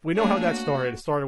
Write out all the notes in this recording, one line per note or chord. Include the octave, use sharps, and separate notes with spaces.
A3 A#3 D4 G#4 C#5
F#4